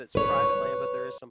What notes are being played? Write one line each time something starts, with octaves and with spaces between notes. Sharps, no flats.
B4 C#5